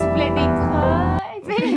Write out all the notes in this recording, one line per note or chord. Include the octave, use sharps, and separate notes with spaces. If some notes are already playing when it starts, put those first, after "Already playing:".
Already playing: F1 E3 G3 D5 E5
E3
E2 E5
F1
E2 C5